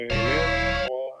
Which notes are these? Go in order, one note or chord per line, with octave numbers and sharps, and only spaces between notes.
D1 A#2 G3 C#5 F5 A5
E4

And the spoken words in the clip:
inn i, vi må,